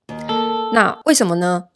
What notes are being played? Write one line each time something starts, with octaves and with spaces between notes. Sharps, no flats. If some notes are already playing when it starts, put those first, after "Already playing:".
D#2
A#3 A4